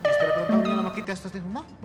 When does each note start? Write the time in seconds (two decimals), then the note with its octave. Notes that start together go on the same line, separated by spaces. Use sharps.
0.05 D5
0.20 D#5
0.49 A3
0.65 D#6